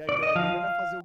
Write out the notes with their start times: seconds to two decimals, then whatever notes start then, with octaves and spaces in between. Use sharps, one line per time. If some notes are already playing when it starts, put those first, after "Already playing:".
0.09 D5
0.23 D#5
0.35 F3 F5